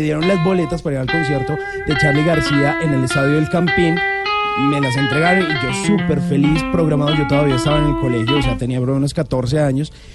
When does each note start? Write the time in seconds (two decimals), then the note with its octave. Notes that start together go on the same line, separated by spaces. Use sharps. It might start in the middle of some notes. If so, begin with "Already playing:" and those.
0.23 F4
1.09 G4
1.91 F4
1.96 G4
2.15 F4
2.34 E4
2.46 C#4
2.53 E4
3.10 F4
3.68 G4
3.97 G4
4.26 G#4
4.83 A#4
4.98 G#4
5.12 F4
5.26 G4
5.40 E4
5.50 G4
5.55 F4
5.69 G3
5.84 E3
5.98 F3
6.44 C#4
6.55 C4
7.08 E4
7.13 C#4
7.32 C#4
7.51 E4
7.66 F4
7.71 E4
8.28 E4
8.36 C#4
8.44 C4